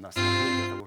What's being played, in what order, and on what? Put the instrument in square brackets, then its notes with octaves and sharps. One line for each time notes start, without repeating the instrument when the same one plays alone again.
[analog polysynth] G2 C4 C7 [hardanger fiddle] F4